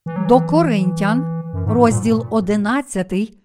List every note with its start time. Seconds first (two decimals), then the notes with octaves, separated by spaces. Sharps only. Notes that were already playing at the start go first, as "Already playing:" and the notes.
0.06 E3
0.16 F#3
0.25 E3
1.53 F#2
1.65 G#2
1.78 G#2
1.90 A#2